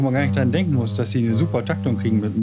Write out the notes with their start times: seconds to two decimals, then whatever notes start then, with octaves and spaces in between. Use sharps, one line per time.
0.14 G2
0.71 G#2
1.29 G#2
1.58 G2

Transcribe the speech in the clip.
man gar nicht dran denken muss, dass sie eine super Taktung kriegen mit dem